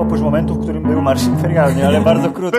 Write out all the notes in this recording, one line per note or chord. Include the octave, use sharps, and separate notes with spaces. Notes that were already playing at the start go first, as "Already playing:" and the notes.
Already playing: D#2 A3
C#3
D#2
D#2
F#2 B3
C#4
C#3 B3
B3
F#2 D#3
F#2 E3
F#2 F#3
G#3
C#3 A3
C#4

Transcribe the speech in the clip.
oprócz momentu, w którym był marsz imperialny, ale bardzo krótko.